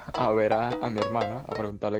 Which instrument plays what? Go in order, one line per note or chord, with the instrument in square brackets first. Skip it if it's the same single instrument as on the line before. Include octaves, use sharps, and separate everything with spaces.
[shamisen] D#3 E4 B5
G5
D#4 B4
B3 C#5
C5 E5 F5
A4 D#5